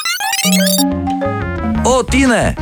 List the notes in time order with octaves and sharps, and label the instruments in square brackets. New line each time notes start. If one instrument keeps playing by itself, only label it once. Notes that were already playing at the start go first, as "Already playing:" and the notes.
[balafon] G5
F#3
D5
C#4
G5
C#5
A3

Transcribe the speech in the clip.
O, Tine!